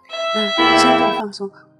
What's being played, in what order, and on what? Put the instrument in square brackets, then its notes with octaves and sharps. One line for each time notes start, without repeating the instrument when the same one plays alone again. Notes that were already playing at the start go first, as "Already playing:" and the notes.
[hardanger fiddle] E5
[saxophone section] E2 A#3 E4 [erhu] G5